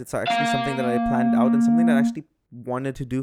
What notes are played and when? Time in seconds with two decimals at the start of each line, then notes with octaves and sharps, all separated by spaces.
0.27 A#3 F5